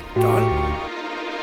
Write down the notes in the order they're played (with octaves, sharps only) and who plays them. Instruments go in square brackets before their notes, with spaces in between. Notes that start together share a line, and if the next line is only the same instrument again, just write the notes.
[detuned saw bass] A2 [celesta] F#4 [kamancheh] G4 C#6
[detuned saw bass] D2